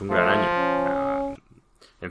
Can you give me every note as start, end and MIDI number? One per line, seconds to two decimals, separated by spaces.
0.10 0.91 53
0.10 0.42 57
0.57 1.32 61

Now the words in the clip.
un gran año. en